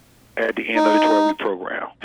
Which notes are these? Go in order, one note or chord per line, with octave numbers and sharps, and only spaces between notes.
D#4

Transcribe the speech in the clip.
at the end of the 12 week program.